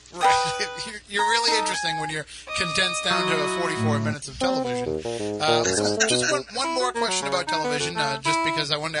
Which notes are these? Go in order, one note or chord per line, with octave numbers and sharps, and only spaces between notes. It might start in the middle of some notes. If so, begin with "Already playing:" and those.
B4 G5 D#6
A#5
D#4 A4
G#5
D#5 D6 D#6
F#3 E4 F#4
A2
C4
B3
D#2
A#2
G#2
A#2
F#2
G#2
A3
B2
C3
E4
F#4
A#3
F#3
C#3
D#4
B3
F2
A3
E4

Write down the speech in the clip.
Right. You're, you're really interesting when you're condensed down to 44 minutes of television. Uh, so just one, one more question about television, uh, just because I wanted to